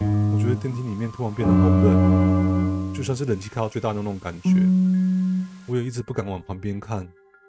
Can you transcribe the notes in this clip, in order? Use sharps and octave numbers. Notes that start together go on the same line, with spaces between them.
G#2
F#2 D4
F#3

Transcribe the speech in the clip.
我觉得电梯里面突然变得好冷，就像是冷气开到最大的那种感觉。我也一直不敢往旁边看，